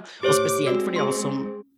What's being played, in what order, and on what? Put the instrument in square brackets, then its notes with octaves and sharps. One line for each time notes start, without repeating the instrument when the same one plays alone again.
[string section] A2 D6 [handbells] G4 C5 C#5
[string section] G#3 C4 [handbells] F#4 D5 E6
[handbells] G#4 C6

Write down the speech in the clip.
og spesielt for de av oss som